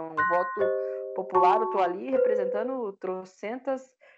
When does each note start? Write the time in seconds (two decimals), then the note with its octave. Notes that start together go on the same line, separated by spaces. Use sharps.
0.17 C6 F#6 A#6
0.59 G4 C5 D#5
1.35 F#4 A5 C#6
2.13 B4 C5